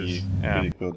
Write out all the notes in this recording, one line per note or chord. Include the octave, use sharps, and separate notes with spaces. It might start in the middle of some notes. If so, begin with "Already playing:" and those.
Already playing: G2 G3 C4
D#2 C#3 F3 G#3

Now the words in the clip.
be Yeah. pretty good.